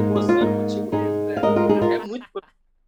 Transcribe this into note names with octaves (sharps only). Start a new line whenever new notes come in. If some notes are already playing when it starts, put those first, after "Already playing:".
Already playing: G#2 G#3 A#3 D#4
G#4
F4
G#2 G#3 A#3 D#4
G#2 G#3 D#4 G#4
F5
G#2 G#3 A#4 D#5
F4 A#4
D#4 G#4
F4 A#4